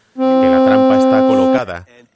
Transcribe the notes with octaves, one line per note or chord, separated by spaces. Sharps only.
C4